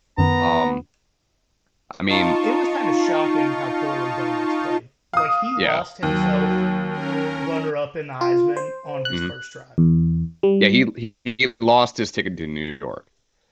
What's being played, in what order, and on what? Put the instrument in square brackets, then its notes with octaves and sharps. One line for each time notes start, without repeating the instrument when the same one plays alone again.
[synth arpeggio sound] F#2 D#3 [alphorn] B3 [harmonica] A#5
[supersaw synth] D#4 F4 A5 C#6
[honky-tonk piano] F5 D#6
[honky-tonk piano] D#2 [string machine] F#3
[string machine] C#4 A#4
[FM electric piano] F4
C5
F#6
E2
G3